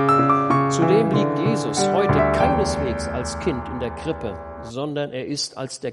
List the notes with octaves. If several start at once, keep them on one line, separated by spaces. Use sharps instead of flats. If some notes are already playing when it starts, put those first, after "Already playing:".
Already playing: C#3 D6
E6
C#3
D6
C#3 C#6
E3
D3
D3
G3 F#5
D5
D2
E5
E2 G5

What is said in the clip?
Zudem liegt Jesus heute keineswegs als Kind in der Krippe, sondern er ist als der